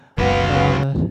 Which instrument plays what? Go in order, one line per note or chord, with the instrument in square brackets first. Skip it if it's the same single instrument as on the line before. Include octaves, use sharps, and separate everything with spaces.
[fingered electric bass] F#1 C#2 [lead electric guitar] F#3 B4 [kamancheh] B3 F5